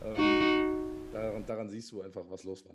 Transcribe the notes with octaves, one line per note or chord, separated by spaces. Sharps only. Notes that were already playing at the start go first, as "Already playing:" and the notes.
D#4 F#4